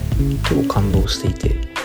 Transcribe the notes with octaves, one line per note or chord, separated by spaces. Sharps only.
D1
C#3
G#1
C#4
G#1
F2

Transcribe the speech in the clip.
結構感動していて、